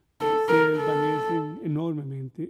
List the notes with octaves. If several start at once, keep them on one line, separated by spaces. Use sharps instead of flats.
A4
A#4
A4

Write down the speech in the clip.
se desvanecen enormemente.